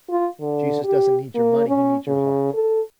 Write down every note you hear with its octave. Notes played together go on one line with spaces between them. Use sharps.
F4
D3
G4
A#3
C#4
C#3
A4